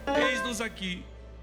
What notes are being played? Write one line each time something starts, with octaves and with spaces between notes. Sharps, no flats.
C#4
D4
C5